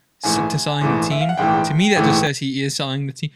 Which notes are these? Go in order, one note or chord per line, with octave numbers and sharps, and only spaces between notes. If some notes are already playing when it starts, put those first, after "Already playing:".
A#1 G#2 E3 A3 G#5
A#1 G#2 E3 A3
E5
F5
F#5
A#1 G#2 E3 A3 G5
A#1 G#2 E3 A3